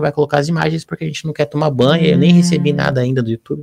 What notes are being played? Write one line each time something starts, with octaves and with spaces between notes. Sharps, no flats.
F3